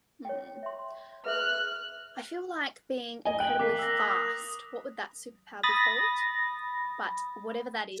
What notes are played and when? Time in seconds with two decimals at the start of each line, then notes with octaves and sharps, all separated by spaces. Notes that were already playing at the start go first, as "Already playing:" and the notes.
0.25 C#5 G5
0.63 E5 C6
1.25 G#4 B4 E5 F6 F#6
3.25 D#5 G#5 G7
3.40 G5 F#6 F#7
3.59 A#3 D6 B6 C7
3.79 E6 A#6
3.99 D#6
5.63 B5 D#6 A6 A#6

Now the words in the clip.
Hmm. I feel like being incredibly fast. What would that superpower be called? But whatever that is.